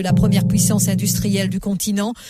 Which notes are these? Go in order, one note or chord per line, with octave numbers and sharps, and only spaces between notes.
A#2 C#3 F3 G3